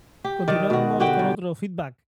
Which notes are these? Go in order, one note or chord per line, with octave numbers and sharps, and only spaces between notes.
G4
D#3 D5 D#5
B2 F#4
D3 F#4 G4 G5
G2